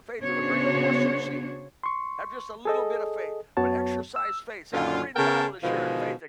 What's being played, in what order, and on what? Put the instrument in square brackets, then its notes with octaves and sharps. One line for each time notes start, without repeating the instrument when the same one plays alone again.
[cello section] C#3 B3 D4 F#4 C5 C#5
[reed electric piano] C6 C#6
G#4 A4 D#5
F#2 F#3 B3 F#4 C#5 A5
E6
[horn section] F#2 A#2 D3 D#3 F4
C#3 B3 A#4 G5 A5
B2 D3 D#3 F3 G#3 B3